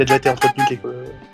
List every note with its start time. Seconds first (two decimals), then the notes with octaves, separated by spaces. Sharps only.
0.09 G#5
0.25 G5
0.41 G#5
0.58 G#5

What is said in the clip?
a déjà été entretenu quelque,